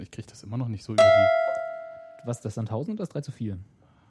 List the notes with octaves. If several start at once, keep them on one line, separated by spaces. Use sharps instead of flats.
E5 F5